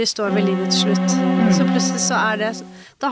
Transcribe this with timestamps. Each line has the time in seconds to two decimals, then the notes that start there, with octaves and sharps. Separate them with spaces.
0.23 F#3 C4 F#4 C#5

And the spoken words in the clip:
de står ved livets slutt. Mm. Så plutselig så er det Da